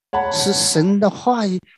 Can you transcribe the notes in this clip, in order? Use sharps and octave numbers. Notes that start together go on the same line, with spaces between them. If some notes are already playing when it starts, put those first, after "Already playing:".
C#5 F#5 A5 B5